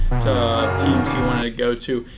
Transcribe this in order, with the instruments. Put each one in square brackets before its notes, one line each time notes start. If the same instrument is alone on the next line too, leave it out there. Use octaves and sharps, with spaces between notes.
[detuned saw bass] B2
A#2
G#2
[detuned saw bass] F#2 [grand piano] B2
[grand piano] A#2 C#3
B2 D#3
A#2 C#3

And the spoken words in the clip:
to uh, teams he wanted to go to.